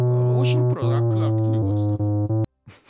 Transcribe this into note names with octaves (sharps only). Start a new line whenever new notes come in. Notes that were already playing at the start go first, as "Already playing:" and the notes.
Already playing: B2
A#2
A2
G2
G#2
G#2
A2